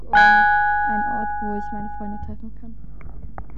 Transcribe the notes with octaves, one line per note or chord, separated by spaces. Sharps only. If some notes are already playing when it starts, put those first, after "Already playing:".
G#5 F#6 G#6